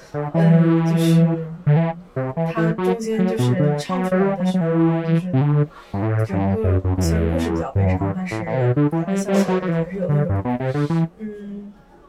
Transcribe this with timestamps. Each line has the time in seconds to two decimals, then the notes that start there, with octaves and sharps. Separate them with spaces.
0.14 D3
0.34 E3
1.66 D3
1.76 E3
2.16 C3
2.37 E3
2.57 E3
2.78 F#3
3.18 F#3
3.39 B2
3.59 D3
3.89 F#3
4.12 F#3
4.20 G3
4.40 F#3
4.54 F#3
4.61 E3
5.33 C3
5.41 D3
5.94 G2
6.02 A2
6.33 G2
6.64 F#2
6.84 F#2
6.98 F#2
7.04 E2
7.75 G2
7.85 F#2
8.01 G2
8.31 A2
8.46 A2
8.54 C3
8.61 B2
8.76 D3
8.92 E3
9.07 G3
9.28 G3
9.48 F#3
9.62 F#3
9.68 E3
10.09 D3
10.29 G2
10.45 B2
10.60 C3
10.74 D3
10.90 E3